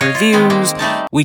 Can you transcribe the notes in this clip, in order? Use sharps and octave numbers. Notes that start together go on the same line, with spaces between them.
C#5 D#5 F5
F4
D#3 G#3 B3 C4
G#3 A#3
G3 A3 D#4 A5